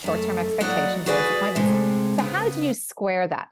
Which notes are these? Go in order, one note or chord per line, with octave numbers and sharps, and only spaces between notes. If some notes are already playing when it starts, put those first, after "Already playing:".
F#2 A3
F#3 A#3 E4 F#4 D5 D#5
F#4 G#4 B4 D5 E5 G#5
C3 G#3 A3
C#3 B3